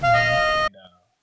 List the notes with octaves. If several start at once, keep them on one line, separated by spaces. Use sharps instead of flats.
F5
D#5